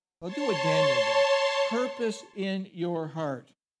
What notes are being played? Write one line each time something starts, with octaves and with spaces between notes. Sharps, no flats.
C#5 A5 C6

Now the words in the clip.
Well, do what Daniel did. Purpose in your heart.